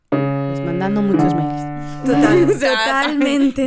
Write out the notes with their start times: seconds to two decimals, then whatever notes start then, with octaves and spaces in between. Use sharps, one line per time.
0.12 C#3
1.14 E3
1.18 D3
2.12 D3
2.23 C#3